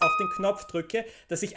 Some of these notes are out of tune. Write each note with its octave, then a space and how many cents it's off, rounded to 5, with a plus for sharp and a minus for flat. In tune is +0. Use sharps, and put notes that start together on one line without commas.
D#6 +10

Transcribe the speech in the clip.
auf den Knopf drücke, dass ich